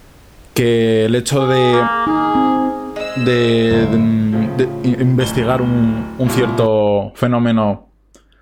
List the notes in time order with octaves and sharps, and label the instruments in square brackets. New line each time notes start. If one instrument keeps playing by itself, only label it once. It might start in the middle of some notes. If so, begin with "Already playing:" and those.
[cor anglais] G#4
A#3
[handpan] D#4 [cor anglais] G#4
[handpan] C4
[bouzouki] G#3 [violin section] C5 E6
[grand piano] G1 [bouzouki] A#3
[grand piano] A2 C#3 F3
D1 A1 G7
C2 A#2 E4